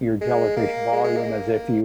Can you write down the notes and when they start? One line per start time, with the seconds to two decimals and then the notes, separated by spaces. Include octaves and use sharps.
0.21 G#3
0.56 A#3
0.92 G#3
1.04 G#3
1.16 A#3